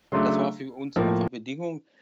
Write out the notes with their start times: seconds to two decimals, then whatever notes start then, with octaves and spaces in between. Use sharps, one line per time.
0.12 C#3 F#3 A3 D4 C6
0.96 A2 F3 A#3